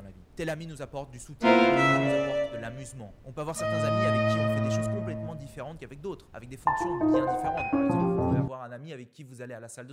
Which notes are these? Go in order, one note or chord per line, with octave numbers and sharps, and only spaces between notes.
A#3 B3 E4 F4 A#4 C5
C#3 E5
D5
A2 D#5
A5
F4
D#4
C5
F#5
G5
D#7
C#4
F3
G4
F2
C#3